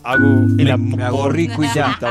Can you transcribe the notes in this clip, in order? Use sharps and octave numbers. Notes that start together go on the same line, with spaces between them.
G#2 B3 C#4 E4 F#6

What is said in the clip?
hago el Me- amor. Me hago rico y ya.